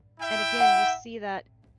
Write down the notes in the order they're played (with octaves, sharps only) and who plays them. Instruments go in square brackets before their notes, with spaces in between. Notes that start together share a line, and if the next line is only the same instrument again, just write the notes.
[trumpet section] E4 E5 G5
[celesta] F#5